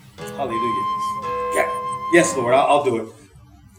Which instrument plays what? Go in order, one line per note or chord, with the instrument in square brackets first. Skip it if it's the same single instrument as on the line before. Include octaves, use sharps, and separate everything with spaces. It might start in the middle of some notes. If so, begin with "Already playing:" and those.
[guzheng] E2 G#3
[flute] C6
[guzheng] B2 E5 G#5 [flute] C6
[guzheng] F2 G#2 F#3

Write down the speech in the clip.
Hallelujah. Yes, Lord, I'll, I'll do it.